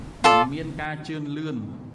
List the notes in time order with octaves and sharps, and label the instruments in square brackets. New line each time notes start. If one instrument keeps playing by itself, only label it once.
[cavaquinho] F4 A4 D5